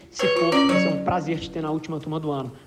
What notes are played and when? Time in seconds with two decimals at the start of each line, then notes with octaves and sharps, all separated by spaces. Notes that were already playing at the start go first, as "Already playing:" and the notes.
0.19 B4 C#5
0.36 F4 C#5
0.52 C#4 D5
0.69 F#3 C#5